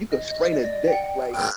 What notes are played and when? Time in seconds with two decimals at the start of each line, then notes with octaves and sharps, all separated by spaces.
0.12 D#5
0.32 D#5
0.45 D#5
0.53 D5
0.65 D#5
0.73 D5
0.88 G5
0.92 F#5
1.34 G5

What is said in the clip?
You could sprain a dick like